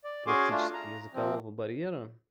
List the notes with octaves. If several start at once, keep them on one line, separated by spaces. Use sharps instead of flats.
D5
C#4 F#4 G#4 G#5 C6 D6
A3 D4 F4
A#5
C3 F3 C4